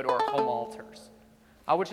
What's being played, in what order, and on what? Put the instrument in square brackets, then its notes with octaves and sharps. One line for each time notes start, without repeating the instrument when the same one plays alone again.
[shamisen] B4
A4
G#4
A3 A4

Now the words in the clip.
to our home altars, uh, which